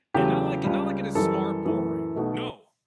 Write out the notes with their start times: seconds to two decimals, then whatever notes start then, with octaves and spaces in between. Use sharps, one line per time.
0.14 E2 C#3 F#3 A3 G4
0.64 C#2 C#3 G3
1.15 F#2 E3 G3 A4
1.65 F#2 E3 A3
2.16 B1 B2 A3